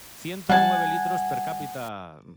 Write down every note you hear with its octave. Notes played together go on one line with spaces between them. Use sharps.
G3 F#5 G#5 A5